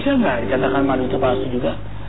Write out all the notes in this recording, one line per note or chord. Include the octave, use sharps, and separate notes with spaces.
G2
F3
G2
F3